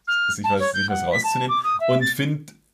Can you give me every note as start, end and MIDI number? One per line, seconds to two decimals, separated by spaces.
0.08 0.32 89
0.44 0.54 81
0.59 0.70 73
0.74 0.89 91
0.89 1.11 78
1.12 1.21 95
1.24 1.45 81
1.49 1.62 86
1.63 1.78 87
1.80 1.98 76
2.01 2.11 93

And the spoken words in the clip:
sich was, sich was rauszunehmen. Und find,